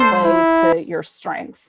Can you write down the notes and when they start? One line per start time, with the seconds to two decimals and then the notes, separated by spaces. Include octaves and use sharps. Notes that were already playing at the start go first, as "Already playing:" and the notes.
Already playing: D4 A4 C5
0.25 E4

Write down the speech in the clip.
play to your strengths.